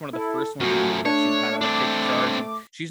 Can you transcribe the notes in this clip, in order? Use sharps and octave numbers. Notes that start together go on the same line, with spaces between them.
E4 A4
F#2 F3 A3 F#4
D4 C#5
C4 D4 D6